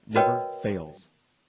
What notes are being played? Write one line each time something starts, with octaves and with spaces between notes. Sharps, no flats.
F#4 A#4 B4 C#5 D#5 G5